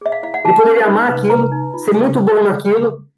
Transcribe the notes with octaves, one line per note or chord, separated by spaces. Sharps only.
G#4 E5
F5
E4 F5
F#5
G#4 A5
C#4
D#4
B4
B4 A#5
D#4
F4
A4
C5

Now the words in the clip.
Ele poderia amar aquilo, ser muito bom naquilo,